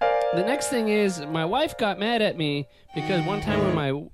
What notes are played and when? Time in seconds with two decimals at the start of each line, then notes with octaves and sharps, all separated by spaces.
0.01 A#4 C5 D5 F5 G#5
2.91 D#3 F#4 G5
3.44 D2 G#2 D#3 G#3 E4 C#5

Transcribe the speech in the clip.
the next thing is my wife got mad at me because one time when my